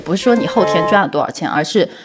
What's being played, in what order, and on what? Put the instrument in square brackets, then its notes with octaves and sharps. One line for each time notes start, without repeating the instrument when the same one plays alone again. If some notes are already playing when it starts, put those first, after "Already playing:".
[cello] C5
[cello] D3 [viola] A4 [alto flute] D#5 [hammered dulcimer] G#5 C6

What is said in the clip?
不是说你后天赚了多少钱，而是